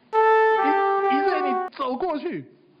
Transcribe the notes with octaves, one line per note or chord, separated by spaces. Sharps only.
A4
G4
G4
F#4